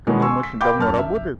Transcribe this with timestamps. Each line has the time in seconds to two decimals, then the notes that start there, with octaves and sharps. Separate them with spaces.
0.07 B2 D#3 E3 G#3 B3 C#4
0.22 G#5 C6 C#6 E6
0.43 B6
0.61 A#4 F5 G5 B5 D6 G6
0.79 F#2 A5 F6
0.98 E5